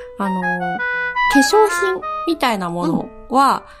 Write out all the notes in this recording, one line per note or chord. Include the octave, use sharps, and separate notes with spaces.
A#5
G#5
F#5
B4
B5
G#5
E4
F4
D#5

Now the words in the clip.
あの、化粧品みたいなものは、